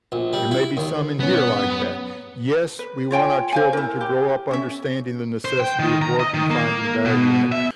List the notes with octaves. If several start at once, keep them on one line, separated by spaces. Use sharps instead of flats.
A#1
G3
E4
D#2
B2 B3 C#4
F#2 G4
B4
F4 C#5 G5 G#5
C5 F5 G#5
E4 A#4
G4
C#4 E5
C5
G5
D#3
A#5
D#5
D#3
A#3
B2
E5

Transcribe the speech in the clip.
There maybe some in here like that. Yes, we want our children to grow up understanding the necessity of work and finding value in it,